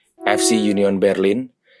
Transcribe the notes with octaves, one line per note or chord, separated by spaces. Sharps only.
E4 F#4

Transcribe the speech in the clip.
FC Union Berlin